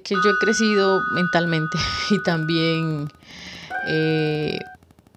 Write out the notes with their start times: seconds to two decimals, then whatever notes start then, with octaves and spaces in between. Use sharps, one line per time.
0.14 D#6 F#6
3.70 F#5 G5